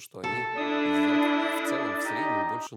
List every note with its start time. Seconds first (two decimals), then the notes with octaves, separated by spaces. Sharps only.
0.24 A4
0.57 D4 E4 D#6
1.68 D5
2.04 D#4 G4 D#5